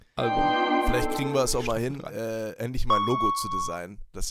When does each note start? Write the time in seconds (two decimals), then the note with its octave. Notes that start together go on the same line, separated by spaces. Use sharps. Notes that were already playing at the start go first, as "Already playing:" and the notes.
0.20 B3 D4 D#4 F4 G5 C6
0.91 A4
2.90 C#6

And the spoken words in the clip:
Album. Vielleicht kriegen wir es auch mal hin, äh, endlich mal ein Logo zu designen, dass